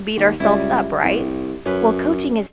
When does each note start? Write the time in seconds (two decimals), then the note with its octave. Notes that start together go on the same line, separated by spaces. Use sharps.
0.17 D#2
0.40 C#2 G3 E4
1.03 C2
1.66 F#2 C#4 B4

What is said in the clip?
beat ourselves up, right? Well, coaching is